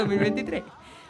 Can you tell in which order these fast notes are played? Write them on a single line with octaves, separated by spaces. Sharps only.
G4 A3 D4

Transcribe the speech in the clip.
2023.